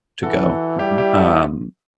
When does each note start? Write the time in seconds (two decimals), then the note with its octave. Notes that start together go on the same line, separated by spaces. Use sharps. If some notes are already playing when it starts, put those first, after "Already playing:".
0.23 E3 F#4 A4
0.79 G3 E4 G4
0.98 E4 G4
1.17 F#4 A4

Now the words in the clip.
to go Mhm. um